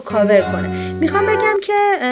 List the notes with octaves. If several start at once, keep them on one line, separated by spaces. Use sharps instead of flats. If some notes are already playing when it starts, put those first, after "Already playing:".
G#3
F#2 F#4 F5
D4 G4 B4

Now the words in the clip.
کاور کنه. می‌خوام بگم که